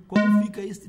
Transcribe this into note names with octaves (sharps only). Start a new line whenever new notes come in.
G#3